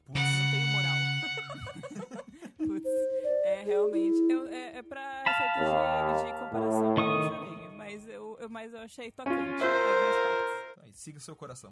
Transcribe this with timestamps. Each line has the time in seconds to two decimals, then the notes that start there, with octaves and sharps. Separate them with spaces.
0.15 C#3 F#5
2.59 D#4
2.85 C5
3.24 D5
3.66 G#4
3.93 E4
5.26 F5 A5 B5
5.59 D#2
6.53 A2
6.97 D#3 C#6 D#6
9.26 C#4 F4
9.61 F4 A#4 C5 E5